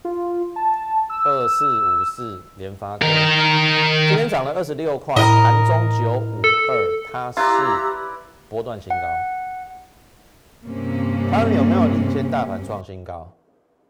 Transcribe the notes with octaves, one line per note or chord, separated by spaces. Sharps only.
F4
A5
E6
D#3 A#4
A2 A#4 D#5
A4
E4 F4 G4 B4 D5 A#5 E6
F#5
G2 C3 A#3 C#4